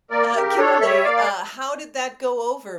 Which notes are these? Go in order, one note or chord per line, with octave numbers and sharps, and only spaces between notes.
A#3 A#4 D5
C#3 G4 A#4
D4 A4 C#5
G3 C#5 E5
A#3 D5 F5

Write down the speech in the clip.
Uh, Kimberly, uh, how did that go over?